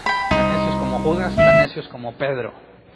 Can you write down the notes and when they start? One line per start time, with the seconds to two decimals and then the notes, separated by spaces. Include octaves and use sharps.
0.06 G5 B5
0.31 C2 D#4 C5
1.37 G#1 D2 D#3 E5